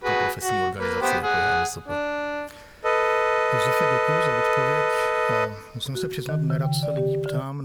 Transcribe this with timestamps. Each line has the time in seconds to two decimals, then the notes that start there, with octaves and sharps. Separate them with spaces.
0.04 F#4 G#4 B4
0.43 F#4
0.80 A#3 B4
1.02 B3 G4 C5
1.23 G#4 F#5
1.88 D4
2.84 A4 B4 D#5
5.95 F#4
6.29 D#3
6.50 C#3
6.62 G5
6.83 D5
6.97 G4
7.26 D3